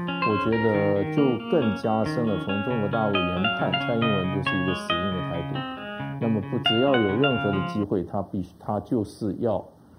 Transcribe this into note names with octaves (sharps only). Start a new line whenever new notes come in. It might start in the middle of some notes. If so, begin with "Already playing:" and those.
Already playing: F3
C#4
C5
C#4
C#4 A#4
D#3
D#3
A#3
A#3
C#4
C#4
D#3
C#4
C#4
C#3
C#4
C#4 D#5
F#3
F5
C#3
F5
C#4
C#3 D#5
C#3
C#3 C#5
G#3
G#3 D#5
C#3
C#3
C4
G#3
C#3
C#3
C#3
C#3 F5
G#3
F#5
C#3
F5
C#3
F3